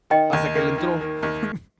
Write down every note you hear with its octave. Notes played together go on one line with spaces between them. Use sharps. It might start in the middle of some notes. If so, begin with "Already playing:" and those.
D#3 D#5 G5
D#2
A#3
D#3
D#3
D#2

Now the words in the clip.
hasta que le entró.